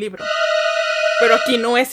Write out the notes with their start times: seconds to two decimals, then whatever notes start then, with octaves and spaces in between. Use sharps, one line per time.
0.15 D#5 E5 D#6 F6 F#6